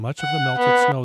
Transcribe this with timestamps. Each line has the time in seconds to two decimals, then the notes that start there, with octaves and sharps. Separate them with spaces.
0.19 F#5
0.58 B3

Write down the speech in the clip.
much of the melted snow